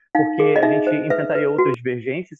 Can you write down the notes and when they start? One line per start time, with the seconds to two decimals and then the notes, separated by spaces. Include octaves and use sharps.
0.15 D#4 F5
0.40 G#4
0.56 D#5
0.63 D#4 E5
0.87 C5
1.10 B4 E5
1.35 B4
1.58 F#4